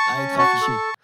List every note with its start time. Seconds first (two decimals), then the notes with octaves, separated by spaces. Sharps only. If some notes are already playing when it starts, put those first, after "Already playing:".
Already playing: A5 C#6
0.15 C#4
0.38 F#4 A5 C#6
0.62 A4